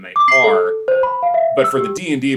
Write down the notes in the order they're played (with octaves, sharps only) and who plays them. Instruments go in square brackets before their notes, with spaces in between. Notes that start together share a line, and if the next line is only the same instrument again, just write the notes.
[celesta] D6
C7
A4
C5
B5
F5
E5
E6
G4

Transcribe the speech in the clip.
they are. But for the d&d